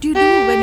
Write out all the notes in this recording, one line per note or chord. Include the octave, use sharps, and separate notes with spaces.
G4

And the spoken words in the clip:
do you do when